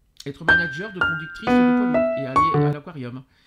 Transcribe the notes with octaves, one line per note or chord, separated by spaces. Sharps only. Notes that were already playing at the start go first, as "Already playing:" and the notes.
G6
F6
B3
E5
C#6
D3